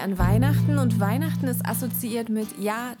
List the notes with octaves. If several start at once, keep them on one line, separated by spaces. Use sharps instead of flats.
A#2 F3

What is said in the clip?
an Weihnachten und Weihnachten ist assoziiert mit, ja,